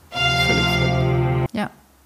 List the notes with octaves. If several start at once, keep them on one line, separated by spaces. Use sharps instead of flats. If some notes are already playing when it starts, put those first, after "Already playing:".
D2 C3 F3 F5